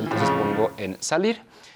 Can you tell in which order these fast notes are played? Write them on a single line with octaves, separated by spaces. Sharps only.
E3 A2 F3 C#3 F2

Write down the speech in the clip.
Entonces pongo en salir